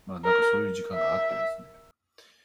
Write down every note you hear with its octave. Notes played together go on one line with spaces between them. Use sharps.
A#4
E5